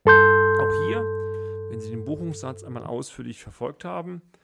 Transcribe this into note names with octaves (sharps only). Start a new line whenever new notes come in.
G2 A4 C6 G6